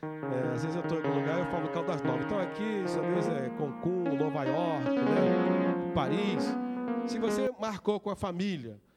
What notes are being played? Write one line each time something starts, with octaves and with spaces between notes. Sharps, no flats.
D#3
C#3
D#3
D#3
C#3
D#3
F3
D#3
F3
G#3
A#3
C#4
D#4
C#4
B3
G#3
F#3
F3
F#3
F3
G#3
A#3
B3
C#4
B3
B3
A#3
G#3